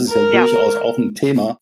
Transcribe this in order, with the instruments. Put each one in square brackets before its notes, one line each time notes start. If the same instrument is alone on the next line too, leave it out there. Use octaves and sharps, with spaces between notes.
[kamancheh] A#4